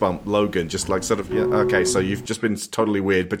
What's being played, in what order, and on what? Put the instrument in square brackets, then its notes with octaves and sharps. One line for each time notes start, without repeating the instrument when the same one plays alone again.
[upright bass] G#1 E2
[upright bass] C3 A3 [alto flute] F#4
[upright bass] E1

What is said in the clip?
bump Logan, just like sort of, yeah, okay, so you've just been totally weird, but